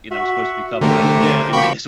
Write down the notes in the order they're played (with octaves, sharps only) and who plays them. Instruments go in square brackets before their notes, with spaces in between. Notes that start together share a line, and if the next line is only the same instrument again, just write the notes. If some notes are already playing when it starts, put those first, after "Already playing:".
[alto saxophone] F#4 [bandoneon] E5
[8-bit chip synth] D3 A3 [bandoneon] G4 A#4 C5 [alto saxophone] G5
[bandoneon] F3 A#3 [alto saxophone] F#4 [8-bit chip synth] G5 B5 C#6